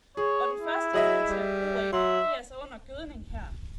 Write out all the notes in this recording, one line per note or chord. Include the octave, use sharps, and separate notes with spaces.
G#4 C#5
E4
F#3 G#4 D#5 E5
G3
F#3 E5 C6